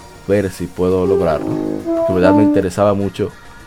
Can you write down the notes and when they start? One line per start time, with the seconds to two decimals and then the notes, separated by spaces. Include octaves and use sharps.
1.04 G4
1.36 G#1
1.86 E4
2.21 D4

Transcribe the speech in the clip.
ver si puedo lograrlo que verdad me interesaba mucho